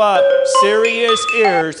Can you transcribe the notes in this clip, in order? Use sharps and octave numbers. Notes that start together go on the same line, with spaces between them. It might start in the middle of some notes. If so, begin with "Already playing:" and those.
C#5
C5
C6
D#7
D#6
E7
G5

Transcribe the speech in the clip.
up serious errors